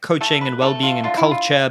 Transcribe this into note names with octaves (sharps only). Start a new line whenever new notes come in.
A3 A4
B4
A3 A4
F4
D3 F4
E4
F4